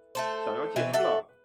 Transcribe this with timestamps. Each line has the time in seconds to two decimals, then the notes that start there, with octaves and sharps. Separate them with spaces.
0.15 A3 A4 C5
0.76 B2 E3 C4
0.93 A4 E5 F#5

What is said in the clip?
想要借支了